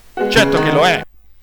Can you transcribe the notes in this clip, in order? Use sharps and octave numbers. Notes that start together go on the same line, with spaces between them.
G#3 B3 F#4
C#3
D#3